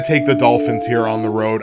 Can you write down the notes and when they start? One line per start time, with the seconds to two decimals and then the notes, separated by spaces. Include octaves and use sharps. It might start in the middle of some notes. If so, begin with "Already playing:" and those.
Already playing: E5
0.10 D4
0.24 D4
0.38 D4
0.53 A4
0.66 F5
0.81 E4
0.95 E4
1.10 E4
1.24 F4